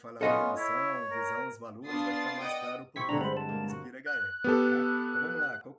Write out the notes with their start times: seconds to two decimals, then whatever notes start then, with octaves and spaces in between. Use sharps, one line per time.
0.21 B3 C#4 F4 A4 D#5 F#5
0.56 E4 C#5
1.11 A#4
1.85 B3 D4 F4 D#6 A6 C7
2.39 D5 D#5 F#5 G5 D#6
2.96 C4 E4 G4 C#6 G#6 B6
3.09 G2 D3 D4 F#5 A#5
3.21 G#3 C5 B5
3.37 A5
3.49 A#3
3.69 F#4
4.06 F#6
4.44 B3 G4 A4